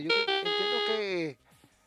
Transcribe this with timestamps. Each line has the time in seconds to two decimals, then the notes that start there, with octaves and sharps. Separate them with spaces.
0.10 A#4
0.28 G4
0.46 G#4